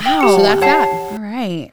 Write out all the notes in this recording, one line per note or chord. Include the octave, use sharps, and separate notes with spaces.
G5
G4 C#7
C#5 F#5 A5 C7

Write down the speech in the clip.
Wow. So that's that. All right.